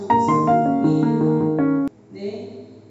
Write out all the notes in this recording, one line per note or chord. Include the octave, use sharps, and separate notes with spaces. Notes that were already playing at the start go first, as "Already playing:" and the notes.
A#3 A#5
D#3 C6
A#3 F5
C#4
D#3
A#3
D#3
D#3
C#4